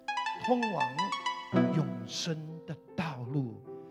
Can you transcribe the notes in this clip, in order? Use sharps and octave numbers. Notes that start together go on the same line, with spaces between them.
G#5
B5
A5
A5
A5
A5
B5
C#6
B5
B2 F#3 B3 E4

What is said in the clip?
通往永生的道路，